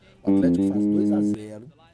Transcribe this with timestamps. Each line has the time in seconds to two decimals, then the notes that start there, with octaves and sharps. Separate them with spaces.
0.27 G2
0.42 F2
0.58 G2
0.74 G#2